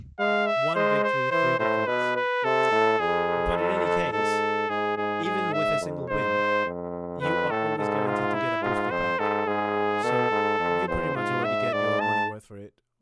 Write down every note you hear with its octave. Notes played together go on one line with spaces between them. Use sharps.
G#3 F5
E5
G#3 C5
C5
E3 C5
A2 C5
B2 B4
B4
C3 A4
A2
F2 G#4
A4
A4
G#2 A4
G#2 G#4
G#2 G#4
G#2 G#4
E5
F2
G#2 C5
F2
F2 B4
A2 A4
G#2 A4
F4
E4
G#2 F4
F2 C5
G#2 A4
G#2 G#4
B2 A4
G#2
F2
E2 C5
G#2 F4
E5
G#2 D5
A5